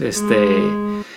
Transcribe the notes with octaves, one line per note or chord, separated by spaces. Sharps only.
G#3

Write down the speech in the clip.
Este.